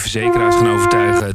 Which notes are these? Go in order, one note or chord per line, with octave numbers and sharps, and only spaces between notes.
F4